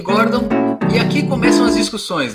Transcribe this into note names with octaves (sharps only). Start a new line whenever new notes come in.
C#3 G#3 A#3 C#4
A#2 A3 C#4 E4 F#4
B2 D#3 F#3 G3 A3
G#3 D4 E4 F4 A#4